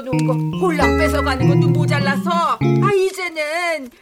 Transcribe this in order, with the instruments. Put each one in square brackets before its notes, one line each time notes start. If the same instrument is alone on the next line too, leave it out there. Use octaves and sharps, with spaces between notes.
[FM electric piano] D#3
F3
D#2 C#4 G#4 E6 B6
B2 D#3 E3 F4
F#3 G3
C#3 A3 F4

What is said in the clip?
놓은 거 홀랑 뺏어가는 것도 모자라서 아 이제는